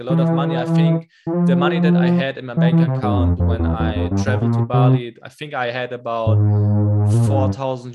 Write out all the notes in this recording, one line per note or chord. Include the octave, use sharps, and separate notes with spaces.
E3
E3
F3
E3
E3
C3
G#2
G2
F2
F2
E2
E2
F2
G2
G#2
A#2
C3
G#2
A#2
G#2
G2